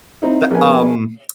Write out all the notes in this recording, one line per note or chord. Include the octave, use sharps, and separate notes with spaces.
C4 D#4 E4
A#1 B3 A#4 G#5